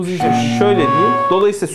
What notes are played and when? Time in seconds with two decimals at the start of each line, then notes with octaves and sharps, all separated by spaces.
0.20 A#2 F#5
0.78 C#5